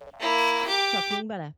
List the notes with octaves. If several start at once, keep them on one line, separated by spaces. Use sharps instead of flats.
A#3 E4
G4 D6